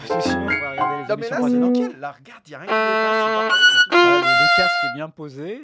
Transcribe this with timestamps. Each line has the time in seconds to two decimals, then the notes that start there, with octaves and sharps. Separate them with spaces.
0.10 A4 C5 F5 G5
0.25 F2 G#6
0.48 F6 C7 C#7
0.78 F#5 G5 C6
1.34 B3
2.68 A3
3.52 F#6
3.93 F4
4.24 F5